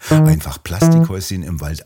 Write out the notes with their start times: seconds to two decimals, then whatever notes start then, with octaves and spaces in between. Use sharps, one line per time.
0.11 D#3
0.82 E3